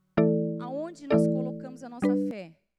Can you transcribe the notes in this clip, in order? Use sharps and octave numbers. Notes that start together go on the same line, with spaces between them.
E3 A3 E4 A4 D5
E3 A3 E4 A4 D5
G3 D4 B4